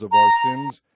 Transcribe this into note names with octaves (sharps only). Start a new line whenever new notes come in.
A#5